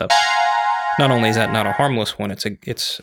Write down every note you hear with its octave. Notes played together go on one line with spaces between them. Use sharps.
F5 F#5 G#5 A#5 C6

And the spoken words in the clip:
a. Not only is that not a harmless one, it's a it's